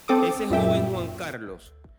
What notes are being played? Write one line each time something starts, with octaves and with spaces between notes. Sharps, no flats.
C4 A4 D6 D#6
F#2 A#2 E5 G5